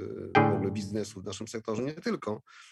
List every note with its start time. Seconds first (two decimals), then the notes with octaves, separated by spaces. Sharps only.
0.35 A2 D3 G#4 G5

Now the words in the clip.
w ogóle biznesu w naszym sektorze, nie tylko,